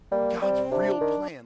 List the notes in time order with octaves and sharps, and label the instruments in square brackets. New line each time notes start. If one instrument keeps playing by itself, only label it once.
[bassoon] G3 [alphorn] A#3
[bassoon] G3 [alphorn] C4
[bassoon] C3 [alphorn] D4
[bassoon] D#3